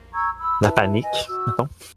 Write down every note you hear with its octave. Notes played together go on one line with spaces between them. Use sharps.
A#5 C#6 E6 G#6
B5 E6
E4 B4 A5
B4 D#5 G#5
F#4 E6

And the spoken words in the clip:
la panique, mettons.